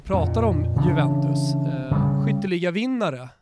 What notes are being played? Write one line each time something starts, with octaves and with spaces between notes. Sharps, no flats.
F2 A#2
C#3 E3 D4
C#3 G3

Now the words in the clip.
pratar om Juventus. Eh, Eh,